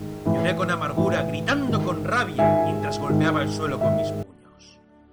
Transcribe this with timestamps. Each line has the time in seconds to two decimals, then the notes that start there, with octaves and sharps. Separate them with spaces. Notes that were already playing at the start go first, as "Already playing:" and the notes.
Already playing: G#2 D#3
0.25 A2 E3
0.96 A2 E3
1.67 G#2 D#3
2.38 G#2 D#3 E5 G#5
3.09 G#2 D#3
3.81 G#2 D#3 E5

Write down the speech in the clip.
Lloré con amargura, gritando con rabia, mientras golpeaba el suelo con mis puños.